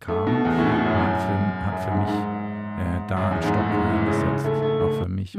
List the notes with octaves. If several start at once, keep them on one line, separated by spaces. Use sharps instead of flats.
A3
B2
E2
A2
B2
A2
F#2
F#2
F#2
G#2
G#2
F#2
E2
G#2
A2
G#2
E3
C#3
C#3
A3
A3
A3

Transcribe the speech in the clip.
kam und hat für, hat für mich äh, da einen Stopp reingesetzt, auch für mich.